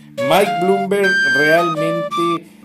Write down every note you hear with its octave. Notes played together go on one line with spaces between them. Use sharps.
C#5
F5
G6
D#6
D5
D6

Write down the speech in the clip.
Mike Bloomberg realmente